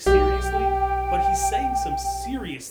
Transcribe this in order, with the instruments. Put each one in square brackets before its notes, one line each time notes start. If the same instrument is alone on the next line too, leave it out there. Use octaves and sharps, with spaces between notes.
[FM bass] B1 [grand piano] G4 [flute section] G5